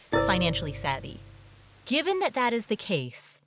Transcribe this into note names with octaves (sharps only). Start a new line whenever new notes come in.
G1 C3 E4 A#4 C5 D5